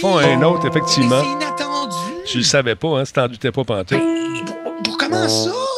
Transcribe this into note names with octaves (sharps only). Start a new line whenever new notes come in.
E3 F4 C5 C6
E4
A2